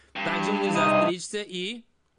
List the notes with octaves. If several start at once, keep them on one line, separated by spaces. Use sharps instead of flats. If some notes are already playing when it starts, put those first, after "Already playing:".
G2
C3 D#4 D#6